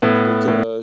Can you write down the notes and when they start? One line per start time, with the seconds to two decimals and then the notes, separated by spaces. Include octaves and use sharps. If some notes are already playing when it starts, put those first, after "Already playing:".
0.02 A2 B3
0.48 A2